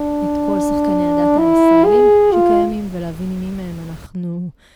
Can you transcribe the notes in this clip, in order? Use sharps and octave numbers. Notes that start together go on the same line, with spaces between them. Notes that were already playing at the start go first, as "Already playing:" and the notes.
Already playing: D4
E4
G#4
F4